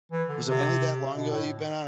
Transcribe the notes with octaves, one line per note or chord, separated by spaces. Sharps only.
E3
D3
C3
B2
A2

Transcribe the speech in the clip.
Was it only that long ago you've been on?